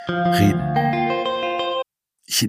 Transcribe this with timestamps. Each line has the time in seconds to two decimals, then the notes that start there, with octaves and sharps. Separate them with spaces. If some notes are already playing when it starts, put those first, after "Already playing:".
Already playing: F5
0.09 F3
0.25 F3
0.43 D2
0.60 D2
0.76 A#3 G5
0.93 F4
1.10 C5
1.26 C5
1.43 F4
1.59 C5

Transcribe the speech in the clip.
reden. Ich,